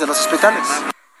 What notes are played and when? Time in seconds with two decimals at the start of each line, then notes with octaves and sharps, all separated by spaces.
0.12 D#5
0.39 A5
0.59 C#6